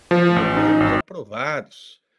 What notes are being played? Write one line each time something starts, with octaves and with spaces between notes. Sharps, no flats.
F3
A1
D#4
G#1